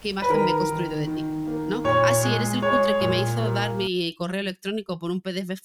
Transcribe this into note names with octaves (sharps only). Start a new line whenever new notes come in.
B4
D#3 A#4
D#3
D#3
A#3
A#2 C#5
G#3
G#3 C#5
A#2
A#3